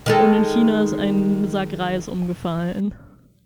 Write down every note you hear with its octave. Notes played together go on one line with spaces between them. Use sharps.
D#3 G#3 A4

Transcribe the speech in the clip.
Und in China ist ein Sack Reis umgefallen.